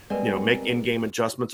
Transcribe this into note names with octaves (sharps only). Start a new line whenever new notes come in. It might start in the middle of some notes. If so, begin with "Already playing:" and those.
G3 G#3 B3 C4 A#4 B4 D5 G#5